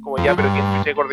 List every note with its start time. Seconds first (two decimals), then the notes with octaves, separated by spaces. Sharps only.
0.17 F2
0.28 F3
0.38 G2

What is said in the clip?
como ya, pero quién chucha es gordo